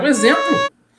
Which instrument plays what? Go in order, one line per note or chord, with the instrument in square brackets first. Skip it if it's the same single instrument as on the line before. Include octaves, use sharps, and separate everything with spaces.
[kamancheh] C#5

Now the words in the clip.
um exemplo.